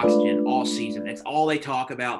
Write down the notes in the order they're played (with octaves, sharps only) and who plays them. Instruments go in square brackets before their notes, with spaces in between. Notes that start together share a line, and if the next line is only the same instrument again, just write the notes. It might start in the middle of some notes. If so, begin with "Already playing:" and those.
[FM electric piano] G#3 A3 D4 F4 B4 D5